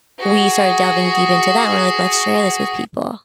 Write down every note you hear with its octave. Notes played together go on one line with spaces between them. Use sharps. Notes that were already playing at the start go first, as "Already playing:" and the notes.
F#4 G#4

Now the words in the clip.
we started delving deep into that. And we're like, let's share this with people.